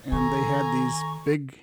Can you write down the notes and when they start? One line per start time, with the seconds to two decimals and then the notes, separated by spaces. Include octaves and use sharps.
0.12 D#3 A4 G#5 A#5 C#6